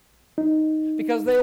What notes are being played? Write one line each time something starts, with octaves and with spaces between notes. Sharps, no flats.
D#4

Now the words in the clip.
because they